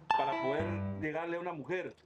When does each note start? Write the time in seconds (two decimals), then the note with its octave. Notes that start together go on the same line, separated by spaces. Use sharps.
0.11 A5
0.32 E4
0.60 G2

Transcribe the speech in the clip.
para poder llegarle a una mujer?